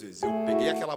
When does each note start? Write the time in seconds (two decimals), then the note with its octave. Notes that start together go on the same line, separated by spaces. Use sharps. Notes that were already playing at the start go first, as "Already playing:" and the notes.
0.23 A3 G#4
0.48 E4 F#4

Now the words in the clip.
vezes. Eu peguei aquela